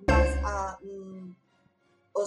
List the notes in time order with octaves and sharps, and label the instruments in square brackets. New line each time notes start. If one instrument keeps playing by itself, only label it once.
[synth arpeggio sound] C#2 C5 G6 E7